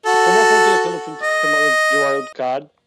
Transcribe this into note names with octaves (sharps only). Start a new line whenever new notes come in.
F#4 A4
D#5